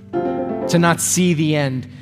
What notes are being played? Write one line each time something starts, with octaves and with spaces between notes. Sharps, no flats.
D2 C3 F3 F4
C4
C4
A3
F2 C3 F3 C4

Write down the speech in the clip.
to not see the end